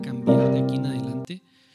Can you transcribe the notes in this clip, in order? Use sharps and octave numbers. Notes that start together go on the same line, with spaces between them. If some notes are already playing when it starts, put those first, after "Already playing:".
Already playing: G3 A#3
C3 G3 C4 A#4 D5